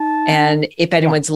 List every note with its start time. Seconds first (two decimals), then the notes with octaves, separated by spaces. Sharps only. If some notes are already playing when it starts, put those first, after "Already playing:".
Already playing: D#4 A5
0.30 C4
0.35 D4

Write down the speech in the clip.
and if anyone's yeah.